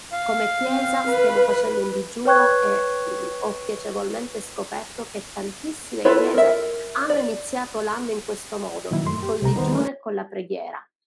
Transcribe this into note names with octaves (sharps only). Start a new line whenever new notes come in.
F5
C4
B4
B4 C#5 G5 C#6 F#6 G#6
E4 F4 A4 B4 C#5
A#4 E5
D5
A#2 D#3 F#3 A#3 E4
F#2 A3 C6
G4
C2 C3 G4 A#5
E2 D#3 G3 B3 C5 A#5
E3 A3 A#3 C#4 D4